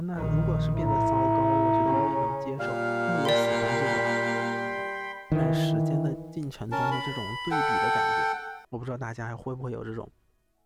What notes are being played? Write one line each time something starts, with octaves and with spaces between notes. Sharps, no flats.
A#1 D#3
A2 E4 A#5
C#3 C#4
A#2 G3 F5
A#4 D5 G5 B5 C6
D#3 E3
C#4 A#4 A5
B5
A4 F#5 G5